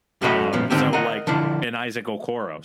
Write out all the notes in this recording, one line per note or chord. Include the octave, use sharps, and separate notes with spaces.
F#2 A3 F#4 D#5 B5
F#2 A#2 F3 B3
G#2 D3 D#3 C4 G4
A#4 D#5 F#5
D3 F3 D4 E4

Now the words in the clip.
Um, so like and Isaac Okoro.